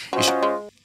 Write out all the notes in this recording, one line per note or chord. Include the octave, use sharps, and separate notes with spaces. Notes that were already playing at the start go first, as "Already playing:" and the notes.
F#3 C#4 F4 C5 D#5
F#3
G#3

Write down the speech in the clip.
És